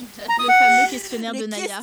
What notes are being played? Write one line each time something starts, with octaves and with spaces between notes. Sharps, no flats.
A#5
D#6
F#5